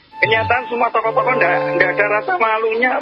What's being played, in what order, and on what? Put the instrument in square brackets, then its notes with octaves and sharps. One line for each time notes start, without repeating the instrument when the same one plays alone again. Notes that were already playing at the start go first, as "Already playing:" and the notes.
[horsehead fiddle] A5
[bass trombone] D3 [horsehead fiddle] C5